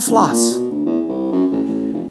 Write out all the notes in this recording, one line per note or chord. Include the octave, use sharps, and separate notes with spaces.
D1
A#2
B2
D2
E2
C2
F#2
A1
A1
F1